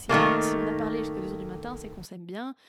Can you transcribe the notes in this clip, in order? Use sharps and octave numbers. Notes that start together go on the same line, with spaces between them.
D#3 F3 A3 A#3